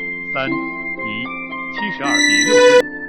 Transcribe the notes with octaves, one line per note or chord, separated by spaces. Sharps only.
B6
B4